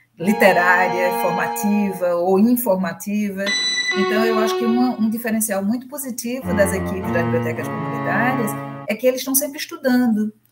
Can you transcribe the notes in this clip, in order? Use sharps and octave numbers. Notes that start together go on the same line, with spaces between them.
A#3 G#5
B6
F#4
F2
A#2
A2 C#3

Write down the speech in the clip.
literária, formativa ou informativa. Então, eu acho que um, um diferencial muito positivo das equipes das bibliotecas comunitárias é que eles estão sempre estudando,